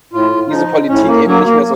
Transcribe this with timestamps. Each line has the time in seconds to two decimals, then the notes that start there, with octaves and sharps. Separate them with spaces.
0.13 A2 F4
0.50 F3 D#4
0.89 A2 C#4
1.08 A#3
1.26 F#3 A#3
1.45 A#3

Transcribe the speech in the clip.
diese Politik eben nicht mehr so